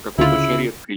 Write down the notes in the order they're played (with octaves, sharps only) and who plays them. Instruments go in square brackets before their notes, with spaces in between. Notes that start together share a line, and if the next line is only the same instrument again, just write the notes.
[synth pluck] D2 F4 [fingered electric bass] C#3 [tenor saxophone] E4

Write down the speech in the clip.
какое-то очень редкое